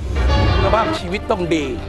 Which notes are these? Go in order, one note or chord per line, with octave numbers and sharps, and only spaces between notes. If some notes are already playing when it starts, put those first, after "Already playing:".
B2 A3
B3 C#4 C#5
B2 F4 G4
G3 D4 D#4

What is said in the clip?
คุณภาพชีวิตต้องดี